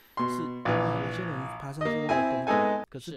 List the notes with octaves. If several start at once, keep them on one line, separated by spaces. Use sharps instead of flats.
B2 C6
A#1 E3
A#3 D#5
C4 E4 G#5
G#3 B3 D#4 A4 G#5